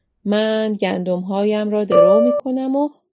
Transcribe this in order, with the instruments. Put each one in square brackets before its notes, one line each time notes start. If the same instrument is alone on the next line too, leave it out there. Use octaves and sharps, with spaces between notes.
[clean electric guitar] D5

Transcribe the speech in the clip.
من گندم هایم را درو می کنم و